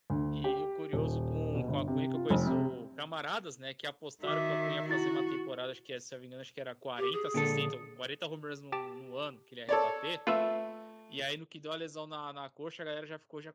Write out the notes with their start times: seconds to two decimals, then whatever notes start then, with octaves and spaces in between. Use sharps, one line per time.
0.10 D2
0.44 G4
0.93 D#1
1.55 B2
1.69 G1
1.88 C3
2.15 F4
2.30 F1
2.47 C3
4.23 D#3 F#4 E5 D6
4.89 E4 F#4 A6
6.98 G4
7.13 G#4
7.34 A#2 D3 A4
8.72 G4 A5
9.69 A4 C#5 D5
10.27 A3 F4 B4 E5